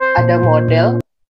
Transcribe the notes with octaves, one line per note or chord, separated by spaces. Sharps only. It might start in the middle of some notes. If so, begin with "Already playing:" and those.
Already playing: C5
A#2
A#2
A#2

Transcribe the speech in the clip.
Ada model